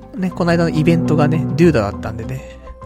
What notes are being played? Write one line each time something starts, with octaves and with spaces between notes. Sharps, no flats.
B1 F2 B2 F#3 B3